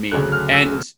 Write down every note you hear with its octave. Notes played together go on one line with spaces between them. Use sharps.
D2 C#3 F#3 A3 F#6
F6
E6